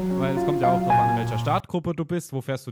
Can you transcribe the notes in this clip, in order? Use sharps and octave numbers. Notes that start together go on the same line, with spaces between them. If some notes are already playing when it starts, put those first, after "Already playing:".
Already playing: F#3
C#4
F4
F#3 F5
A#2 G#5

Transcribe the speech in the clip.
weil es kommt ja auch darauf an, in welcher Startgruppe du bist, wo fährst du